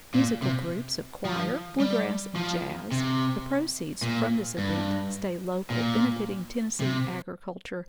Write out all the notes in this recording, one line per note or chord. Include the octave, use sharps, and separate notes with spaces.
A#2
C3
F3
G3
F3
C3
A#2
G2
A#2
C3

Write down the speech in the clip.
musical groups of choir, bluegrass, and jazz. The proceeds from this event stay local, benefiting Tennessee agriculture,